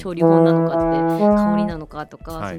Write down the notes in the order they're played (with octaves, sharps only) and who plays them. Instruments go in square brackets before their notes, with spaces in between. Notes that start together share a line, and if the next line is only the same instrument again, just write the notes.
[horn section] E3
E3
G#3